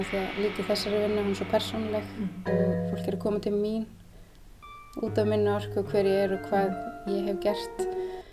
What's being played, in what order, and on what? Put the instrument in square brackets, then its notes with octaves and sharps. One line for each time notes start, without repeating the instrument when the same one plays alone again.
[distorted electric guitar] G2 F#3
[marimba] G2 F3 G#4 B4 D#5 A#6
[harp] D6
G#2
A#6
G1
G6
F5
E5
[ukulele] F4
A#4
F#4